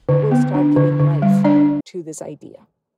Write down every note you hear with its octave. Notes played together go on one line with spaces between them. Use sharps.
D3
B3
D4
D3
D3
G3
D4 D5